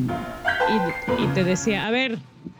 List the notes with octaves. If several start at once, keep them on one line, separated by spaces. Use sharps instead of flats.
A#1 F4
F5 F#5 F#6 G6 B6
B4 C5 G5 A5
C7
E2 A#2 B4 B5
C#3 F3